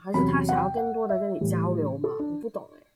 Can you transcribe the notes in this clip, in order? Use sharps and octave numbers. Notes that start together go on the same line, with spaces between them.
E2 C3 F#3 B5
F#5
G5
F#5
E5
A2 E3 G3
A4
D4